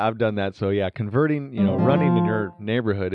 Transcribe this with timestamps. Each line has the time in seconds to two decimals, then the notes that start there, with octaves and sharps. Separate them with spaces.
1.57 G3
1.68 C3
1.78 F3
1.89 F3